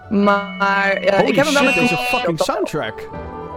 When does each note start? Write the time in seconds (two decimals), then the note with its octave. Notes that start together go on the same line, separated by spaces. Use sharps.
0.23 F#3
1.59 B3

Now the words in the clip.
Maar Holy ik heb hem wel met deze fucking soundtrack.